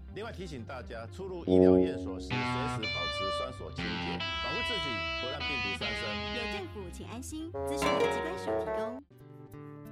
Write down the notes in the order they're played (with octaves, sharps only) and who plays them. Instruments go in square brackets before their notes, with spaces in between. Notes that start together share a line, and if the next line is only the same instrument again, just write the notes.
[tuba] F#2
[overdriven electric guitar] B2
D5
[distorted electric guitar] F2
E4
B3
G#3
[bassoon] C#3
[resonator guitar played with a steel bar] F#2 A2 D5
F#3 A#4
[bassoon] A2
A3